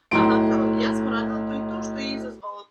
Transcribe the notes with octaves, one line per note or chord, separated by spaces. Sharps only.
B1 A2 E4 A#5 C6 D7